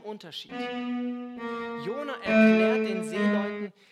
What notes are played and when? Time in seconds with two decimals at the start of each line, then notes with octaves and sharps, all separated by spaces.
0.50 B3
1.38 A#3
2.26 A3
3.15 G#3